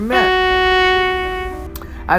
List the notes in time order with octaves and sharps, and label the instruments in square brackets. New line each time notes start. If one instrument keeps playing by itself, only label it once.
[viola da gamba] F#4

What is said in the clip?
met. I